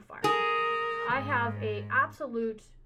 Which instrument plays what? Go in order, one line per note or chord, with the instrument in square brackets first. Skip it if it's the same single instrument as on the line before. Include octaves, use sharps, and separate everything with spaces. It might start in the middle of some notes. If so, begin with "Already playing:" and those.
[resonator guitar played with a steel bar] G#4 [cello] A#4
[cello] G#2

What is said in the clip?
fire them. I have a absolute